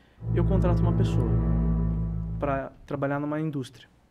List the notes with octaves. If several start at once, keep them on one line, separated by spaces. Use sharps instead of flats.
A#1 A2 E3